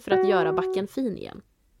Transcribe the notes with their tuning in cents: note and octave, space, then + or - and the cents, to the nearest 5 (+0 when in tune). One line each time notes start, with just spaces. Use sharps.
F#4 +25